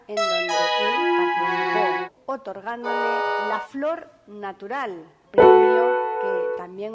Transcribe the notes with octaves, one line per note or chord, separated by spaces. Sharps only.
E5 E6
B4 D#5 G#5 B5
F4
F3 F#4
G#4 B4 D5 D#5 F#5 A#5
F#4 A4 B4